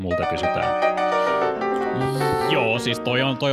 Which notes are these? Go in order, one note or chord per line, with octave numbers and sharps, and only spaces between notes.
D#5
D#4 D5 F#5
F#3
D#5 G5
D#4
D5 F#5
D#4
F#3 D#5 G5
D#4 D5 F#5
D#4 A#4 D5
C3 A#4 D5
C4 F#4 A4
A3 G4
C4
F#4
D#4
D#4 G4
C4
F#4 A4
C4
G4
F#3
F#3
A#3
D#4
D#4
D#4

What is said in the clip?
multa kysytään. Joo, siis toi on, toi